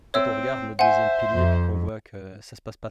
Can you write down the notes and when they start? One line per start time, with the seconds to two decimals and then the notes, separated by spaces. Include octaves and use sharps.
0.14 C4 C#5 E5 E6
0.79 C5 E5 F#5 G#5
1.33 F2